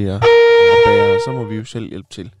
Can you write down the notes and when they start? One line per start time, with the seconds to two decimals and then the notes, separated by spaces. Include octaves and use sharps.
0.22 A#4